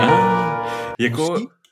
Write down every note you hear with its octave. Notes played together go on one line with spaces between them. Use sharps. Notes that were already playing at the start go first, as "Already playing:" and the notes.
Already playing: A#2 A#3 B4 D5
A#4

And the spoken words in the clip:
A, jako, Musí?